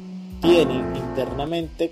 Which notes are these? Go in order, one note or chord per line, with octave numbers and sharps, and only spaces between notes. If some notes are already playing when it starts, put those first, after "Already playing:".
Already playing: F#3
A#1 A#2 A3 C4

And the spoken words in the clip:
tienen internamente